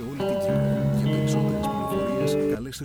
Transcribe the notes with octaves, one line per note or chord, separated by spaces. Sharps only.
G3
C#2
C#2
D#3
G#3
C#4
G3
D3